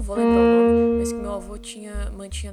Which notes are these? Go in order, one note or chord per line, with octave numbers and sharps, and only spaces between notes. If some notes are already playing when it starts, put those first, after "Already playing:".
A#3